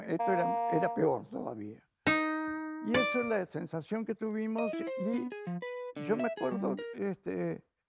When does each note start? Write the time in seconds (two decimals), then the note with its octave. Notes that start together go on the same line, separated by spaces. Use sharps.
0.20 A#3
2.07 D#4
2.94 D5
4.58 D#5
4.73 E4
4.87 C5
5.14 B3
5.32 G#4
5.47 F3
5.62 B4
5.96 D3
6.20 E5
6.37 G#4
6.51 G3
6.79 A#4